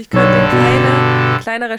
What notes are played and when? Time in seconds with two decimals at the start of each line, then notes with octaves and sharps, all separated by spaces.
0.13 B1 G2 D3 A4 C#5
0.52 B2